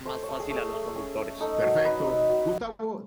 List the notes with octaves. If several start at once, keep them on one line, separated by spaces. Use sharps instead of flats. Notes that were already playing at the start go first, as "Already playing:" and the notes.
A3 C5
C#5
A3
G#4
A3
G#4
A3
C#4
A3
D#4 A4
F#3 A#4
D#4 B4
D#4 E5
F#3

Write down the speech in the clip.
más fácil a los conductores. Perfecto. Gustavo,